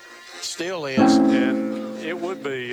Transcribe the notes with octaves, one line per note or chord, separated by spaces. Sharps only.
A3 C4 C#4 E4 G5